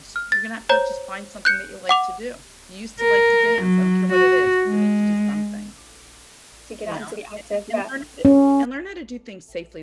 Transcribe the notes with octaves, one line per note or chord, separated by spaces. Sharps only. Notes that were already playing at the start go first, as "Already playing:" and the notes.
F6
A6
C5 C#5 A#5 G6
F#6 G6 C#7
F#5 D6 F7
A#4
F#3
F#4
G#3
C#4